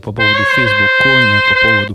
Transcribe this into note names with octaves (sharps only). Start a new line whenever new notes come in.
C5
C#5
C5
C5
C5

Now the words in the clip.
По поводу Facebook коина, по поводу